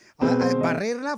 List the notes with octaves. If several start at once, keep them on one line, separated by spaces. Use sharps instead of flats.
B2 G#3 C4 B4
C5
D#5